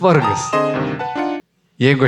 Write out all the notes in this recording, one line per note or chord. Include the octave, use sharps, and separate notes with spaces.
G5 A5 A#5 D#6
D3 C4 G#4 D#5 C6 E7
D2 G2 C3 D#3
B4 F#5 A5
D4 D#4 F4 F#5 C#7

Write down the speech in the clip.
vargas. Jeigu